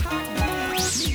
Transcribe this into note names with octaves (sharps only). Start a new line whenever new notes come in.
A#2 D#4 D#5
F#3
G#5
F#4 F#5
B3